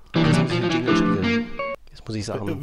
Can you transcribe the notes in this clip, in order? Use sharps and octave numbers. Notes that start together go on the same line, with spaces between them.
E3 F#3 A#3 D4 G4
D#3
E3
F3
F3
E3
E3 F3 A3 D4 G4 B4
A#3
C#5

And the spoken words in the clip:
Ach, jetzt muss ich einen Jingle spielen. Jetzt muss ich sagen.